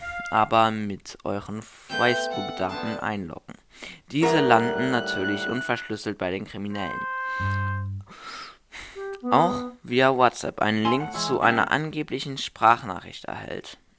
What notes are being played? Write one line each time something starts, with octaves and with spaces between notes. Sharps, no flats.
F5
A3 B3 C4 G6
A4 F#5
B3 D4 C5 A5
A2 G3 D#4 A#4 E5 F#5 F#6
C5
G2
G4
B3
D4 E4 G#5 C6
A2 F#5
E3 G#3 E4 C#5
C#3 G3 A#3 E4 G4 A4